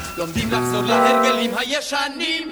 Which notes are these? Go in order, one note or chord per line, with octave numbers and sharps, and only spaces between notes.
B2
A#3 C4 G4 B4 E5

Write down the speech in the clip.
לומדים לחזור להרגלים הישנים.